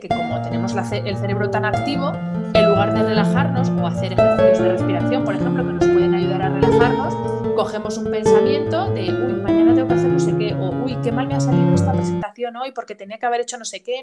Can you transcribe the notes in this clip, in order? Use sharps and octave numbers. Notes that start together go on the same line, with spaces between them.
A#3 F5
A#2
A#3
A#2
A#2
A#2
G3
A#2
A2 F5
F3
F3
A3
F3 E5
A2
A3
F3
A#2
F3
A#2
A#2
A3 E5
A3 C#5
A#2 F4
A#2 D4
A#3 D4
C#3
F3
F2
F3 F4
F3
C#3
C#3
A3 A#4
A4
A3 A#4
A#2
A3
A3
A3
A3
A3
G3 A4
A2
A2
A2
A2 F4
G3
A#3 E4
A2
E3 F4
C#3
C#3
C#3
C#3
C#3
C#3
C#3
F3
G2
F3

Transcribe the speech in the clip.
Que como tenemos el cerebro tan activo, en lugar de relajarnos o hacer ejercicios de respiración, por ejemplo, que nos pueden ayudar a relajarnos, cogemos un pensamiento de, uy, mañana tengo que hacer no sé qué, o uy, qué mal me ha salido esta presentación hoy porque tenía que haber hecho no sé qué,